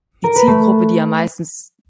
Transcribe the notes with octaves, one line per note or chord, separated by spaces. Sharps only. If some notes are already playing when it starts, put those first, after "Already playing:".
A#4
B4
A3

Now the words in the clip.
die Zielgruppe, die ja meistens